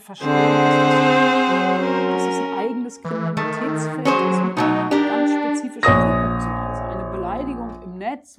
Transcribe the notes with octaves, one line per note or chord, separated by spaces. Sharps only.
D3 C4 G#4 C5 F#5
F#3
C#4 A#4
E3
D#3 A3
F#3 C#4 G#4 C5
B2 F3 F#3 D#4
D4 G4 A#4
A#1 C#5 D#6 A#6